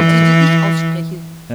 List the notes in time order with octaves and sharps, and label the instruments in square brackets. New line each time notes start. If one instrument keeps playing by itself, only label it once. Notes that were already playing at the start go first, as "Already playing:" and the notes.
Already playing: [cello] E3